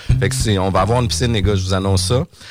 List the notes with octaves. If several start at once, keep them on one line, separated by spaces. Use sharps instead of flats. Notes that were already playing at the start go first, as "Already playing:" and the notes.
C3
F#2
E2
F#2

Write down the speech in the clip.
Fait que c'est, on va avoir une piscine, les gars, je vous annonce ça.